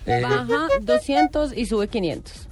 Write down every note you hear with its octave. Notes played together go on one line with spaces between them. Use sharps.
F#5
G#4
A#4
C#5
D#5
F#5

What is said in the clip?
Eh, Baja 200 y sube 500.